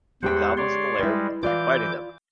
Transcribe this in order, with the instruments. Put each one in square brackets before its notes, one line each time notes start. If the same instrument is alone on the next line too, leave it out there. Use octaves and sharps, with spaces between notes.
[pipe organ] E2 C5 F#5 [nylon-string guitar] G#3 G4 G5
[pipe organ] C#5 D5 C6
[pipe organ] G3 G#3 [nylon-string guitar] E4 B4
[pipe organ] E3 D6 G6 [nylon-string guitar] F4 D5 F5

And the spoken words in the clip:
the goblins in the lair, when you're fighting them,